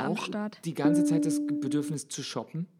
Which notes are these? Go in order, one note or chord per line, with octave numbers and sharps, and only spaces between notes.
D4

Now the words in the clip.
am auch Start. die ganze Zeit das Bedürfnis zu shoppen?